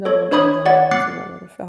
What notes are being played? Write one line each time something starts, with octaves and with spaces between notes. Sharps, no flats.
A4 C#5
D4 C5 C#5 B5 D#6 G#6
C#5 D5 F#5 A6
D6 F#6 A6 C7 C#7